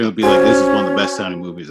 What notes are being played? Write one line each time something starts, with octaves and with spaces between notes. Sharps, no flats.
C#4 F#4 C5 G#5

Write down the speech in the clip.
gonna be like, this is one of the best sounding movies